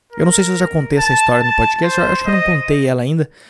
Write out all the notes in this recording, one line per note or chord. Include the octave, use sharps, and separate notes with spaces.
A#4
A5
A5
C5
D#5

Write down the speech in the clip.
Eu não sei se eu já contei essa história no podcast, eu acho que eu não contei ela ainda,